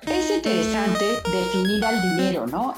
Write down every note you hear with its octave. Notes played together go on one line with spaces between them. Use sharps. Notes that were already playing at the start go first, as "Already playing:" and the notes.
D#4
A3
D#5
A#4
G#6
F#5
C4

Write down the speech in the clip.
Es interesante definir al dinero, ¿no?